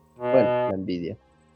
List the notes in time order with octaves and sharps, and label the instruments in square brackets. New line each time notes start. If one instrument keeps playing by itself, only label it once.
[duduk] B2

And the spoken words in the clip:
Bueno, la envidia.